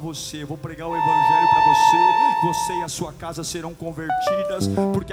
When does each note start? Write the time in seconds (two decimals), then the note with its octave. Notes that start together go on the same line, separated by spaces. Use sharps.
0.93 A5 A#5
4.10 F#5
4.27 D5
4.61 G2
4.77 G3